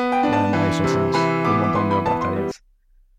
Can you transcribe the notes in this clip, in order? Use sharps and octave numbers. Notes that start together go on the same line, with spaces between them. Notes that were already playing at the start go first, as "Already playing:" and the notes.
Already playing: B3
G5
D4
A5
E3
C3
E3 B5
B3 D6
D6
E3 C6
B5
B3 A5
C6
G3